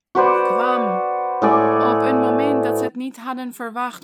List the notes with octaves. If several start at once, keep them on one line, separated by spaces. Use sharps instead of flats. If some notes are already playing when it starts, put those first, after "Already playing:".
F#4 B4 C5 D5
A2 G#4 D5